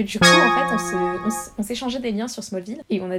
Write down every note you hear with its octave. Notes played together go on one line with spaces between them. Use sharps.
F3 G#5 C#6 D#6 G#6 A#6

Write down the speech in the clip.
du coup, en fait, on se, on, s'échangeait des liens sur Smallville et on a